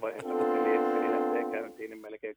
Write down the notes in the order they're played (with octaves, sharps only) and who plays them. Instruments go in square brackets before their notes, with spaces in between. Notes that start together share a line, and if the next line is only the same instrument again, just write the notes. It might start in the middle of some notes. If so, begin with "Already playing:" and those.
[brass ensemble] B3 C4 D4 F4 A4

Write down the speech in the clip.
vaiheessa, kun peli, peli lähtee käyntiin, niin melkein